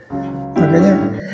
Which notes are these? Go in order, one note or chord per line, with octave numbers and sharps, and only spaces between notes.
C#2 C#3 F#3
G2 D3 G3 E4 G4
C#4 E4
A2